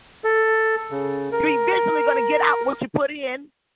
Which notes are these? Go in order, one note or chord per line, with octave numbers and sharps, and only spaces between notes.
A4
C#3
A#4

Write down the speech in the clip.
You're eventually gonna get out what you put in,